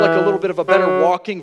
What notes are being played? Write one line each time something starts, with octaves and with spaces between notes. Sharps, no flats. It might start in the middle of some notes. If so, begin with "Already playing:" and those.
Already playing: E3
F#3